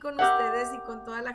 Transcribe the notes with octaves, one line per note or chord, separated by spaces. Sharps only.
G4 A#4 E5 F#5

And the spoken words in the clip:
con ustedes y con toda la